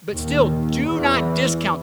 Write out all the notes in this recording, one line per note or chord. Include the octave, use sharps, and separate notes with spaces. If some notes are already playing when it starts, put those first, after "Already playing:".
D#2 A#2 D#3
E2 E3